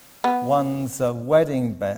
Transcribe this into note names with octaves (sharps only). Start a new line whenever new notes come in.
B3